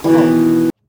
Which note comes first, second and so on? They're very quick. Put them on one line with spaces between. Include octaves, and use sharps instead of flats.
E3 B2 D#3 B3